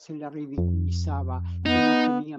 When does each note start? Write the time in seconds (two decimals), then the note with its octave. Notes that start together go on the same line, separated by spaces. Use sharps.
0.58 F2
1.66 B3 D#4